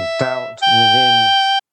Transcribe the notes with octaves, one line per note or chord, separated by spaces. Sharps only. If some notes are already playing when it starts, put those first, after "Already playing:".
Already playing: E5
G5